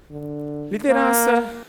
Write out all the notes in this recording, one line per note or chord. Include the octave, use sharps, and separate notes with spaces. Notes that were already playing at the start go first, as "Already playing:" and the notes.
D3
A#3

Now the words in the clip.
Liderança